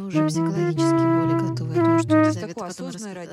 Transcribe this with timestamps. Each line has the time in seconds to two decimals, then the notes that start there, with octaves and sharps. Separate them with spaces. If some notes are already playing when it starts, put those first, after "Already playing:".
0.13 D#3 D#4
0.34 E3 E4
0.55 D#3 F4
0.76 C#3 E4
0.97 C3
1.24 C3
1.53 B2
1.74 F4
1.80 A#2 E4
2.08 A2 D#4